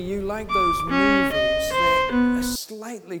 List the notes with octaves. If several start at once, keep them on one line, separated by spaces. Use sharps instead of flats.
D6
C#4
D#5
C5
B3